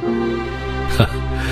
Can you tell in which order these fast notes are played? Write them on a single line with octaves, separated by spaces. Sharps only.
F4 G#4 A#3